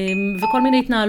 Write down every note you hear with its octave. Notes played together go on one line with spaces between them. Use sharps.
D#7
A5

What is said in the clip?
וכל מיני